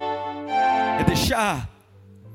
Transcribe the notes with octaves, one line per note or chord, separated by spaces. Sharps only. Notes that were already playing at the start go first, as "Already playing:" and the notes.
Already playing: D4 F#4 A4
A3 C4 F4 A4 G5